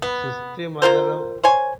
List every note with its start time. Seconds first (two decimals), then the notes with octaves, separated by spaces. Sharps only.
0.02 B3
0.82 A#3 F4 A#4 C5
1.43 C5 C#5 G#5